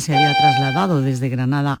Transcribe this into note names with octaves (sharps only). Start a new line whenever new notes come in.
G5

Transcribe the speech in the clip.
se había trasladado desde Granada